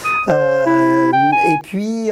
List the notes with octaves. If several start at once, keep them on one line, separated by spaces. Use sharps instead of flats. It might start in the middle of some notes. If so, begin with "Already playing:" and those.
D#6
C5
E4
G5
G#5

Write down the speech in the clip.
Euh, et puis